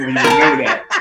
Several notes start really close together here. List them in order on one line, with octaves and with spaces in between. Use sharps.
A#4 A#5 A5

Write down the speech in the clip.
you remember that.